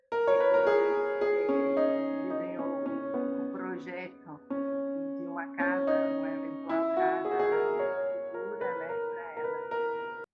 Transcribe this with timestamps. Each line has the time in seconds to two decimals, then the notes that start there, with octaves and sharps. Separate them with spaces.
0.12 A#4
0.27 C#5
0.40 B4
0.54 A#4
0.67 G#4
1.21 G#4
1.49 C#4
1.77 D#4
2.30 D#4
2.59 C#4
2.86 C#4
3.14 B3
4.50 C#4
5.59 C#4
5.87 D#4
6.69 E4
6.97 F#4
7.25 G#4
7.31 F#4
7.39 G#4
7.52 A#4
7.79 C#5
8.34 A#4
8.61 B4
8.89 A#4
9.37 A#4
9.44 B4
9.71 A#4